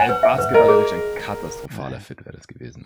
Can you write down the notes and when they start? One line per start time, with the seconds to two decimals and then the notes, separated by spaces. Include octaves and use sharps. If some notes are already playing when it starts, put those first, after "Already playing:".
Already playing: F#5 G#5
0.09 B4
0.23 E5
0.38 B4
0.54 A#4 D#5
0.68 G#4